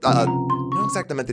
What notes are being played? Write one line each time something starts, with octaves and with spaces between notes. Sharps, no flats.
C#2 C3 F3 C4 F4 F#5
A#5
C6
C#6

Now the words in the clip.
ah, no exactamente